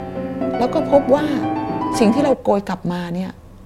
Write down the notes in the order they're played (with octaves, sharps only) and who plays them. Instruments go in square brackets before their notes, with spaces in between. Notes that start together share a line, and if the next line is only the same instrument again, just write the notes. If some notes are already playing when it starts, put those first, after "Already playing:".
Already playing: [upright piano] F#2 F#3 C4 G5
F#3 C4
F#2 E5
F#5
F#3 C4 F#5
E5
A2 F#5
E3 G3 D#4
A2 G5
A5
E3 G3 D#4
B5
A2 G5
E3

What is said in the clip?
แล้วก็พบว่าสิ่งที่เราโกยกลับมาเนี่ย